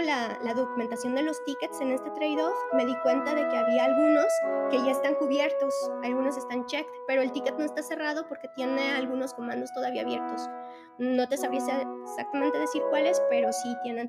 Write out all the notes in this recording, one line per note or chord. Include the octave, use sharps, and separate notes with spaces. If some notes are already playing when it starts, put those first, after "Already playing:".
Already playing: B4
B3 F#4
G#3 E4 G#4
B4
E5
B3 E4 E5
G#3 C#4 F#4 C#5
B3 F#4 B4
G#3 B3 F#4
E5
B3 E4
F#5
B3 E4
B3 F#4
G#4
B4
G#3 E4 C#5
F#5